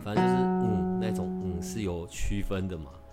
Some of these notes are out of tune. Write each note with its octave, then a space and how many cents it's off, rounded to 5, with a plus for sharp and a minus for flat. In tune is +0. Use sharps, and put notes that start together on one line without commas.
F#3 -5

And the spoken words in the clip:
反正就是嗯那种嗯是有区分的嘛，